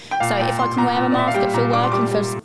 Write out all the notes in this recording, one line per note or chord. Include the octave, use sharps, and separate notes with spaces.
G5
A#2 F5
A#2 G5
A#2 C6
A#2 A#5
A#2
D5
A#2 E5
F5
G3 G5
A#2 A#5
D4 D6
C6
G3 D6
G3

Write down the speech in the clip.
So if I can wear a mask at field work and feel